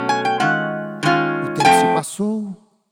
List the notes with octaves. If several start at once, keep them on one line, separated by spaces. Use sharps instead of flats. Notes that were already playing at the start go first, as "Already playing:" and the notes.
Already playing: B2 F#3 A3 C#4
G#5
G5
D#3 G#3 C#4 F4 F#5
D#3 G#3 C#4 F4
G#5
F3 A3 C4 G5